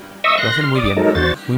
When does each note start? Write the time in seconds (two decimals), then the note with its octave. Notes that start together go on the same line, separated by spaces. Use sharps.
0.24 D#5 E5 C#6 D#6 E6
0.38 C6 F#6 A#6
0.61 C6 F6
0.76 D5 D6 D#6
0.97 F#3 G#3 D#4 A4 A#4
1.15 E2 D4 F#4 C5 A6